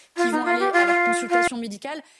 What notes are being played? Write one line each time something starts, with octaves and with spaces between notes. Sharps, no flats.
F4
D#4
F4
G4
F4
F4
F4